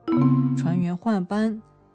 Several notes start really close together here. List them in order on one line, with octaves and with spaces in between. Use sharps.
E4 B3 C#3 C4